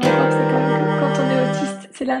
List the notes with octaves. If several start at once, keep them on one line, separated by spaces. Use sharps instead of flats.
D#3 F3 G3 B3 A#4